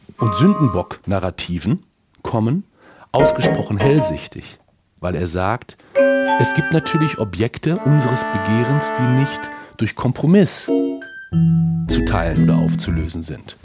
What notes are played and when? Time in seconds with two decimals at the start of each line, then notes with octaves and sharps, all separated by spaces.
0.19 G#3 C6 C#6 D#6
3.19 C2 A#3 D#4 D#5 F5
3.42 D#3 E3 F#3 G#3 C#4
3.80 G#2 A3 E4 G#4 G#5 A#5
3.98 D#4
5.95 C4 G4 C#5
6.26 G5 A5
6.84 A4
7.75 A3 D4
10.68 C#4 F4 G4 A#4 E5
11.02 G6
11.32 F#2 E3
11.87 G#1 F#2 B3 E4 G#4 A6
12.33 B2 E3 G#3 B3
12.86 B1 E2 B2 C#7